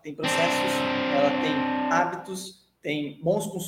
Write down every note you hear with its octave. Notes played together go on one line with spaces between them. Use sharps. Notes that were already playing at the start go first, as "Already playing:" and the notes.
C4 D4